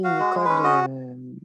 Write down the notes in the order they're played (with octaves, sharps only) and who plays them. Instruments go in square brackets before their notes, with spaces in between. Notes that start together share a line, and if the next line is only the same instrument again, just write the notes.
[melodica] F#4 F5
G#3
G#3
C#4 B4
F#4 D#5